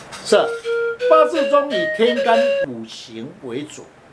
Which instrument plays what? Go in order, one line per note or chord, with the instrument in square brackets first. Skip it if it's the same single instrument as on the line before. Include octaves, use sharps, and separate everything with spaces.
[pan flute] A#4
A#4
B4
C#5
D#5
D#5
C#5
B4
C#5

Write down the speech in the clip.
是八字中以天干五行为主，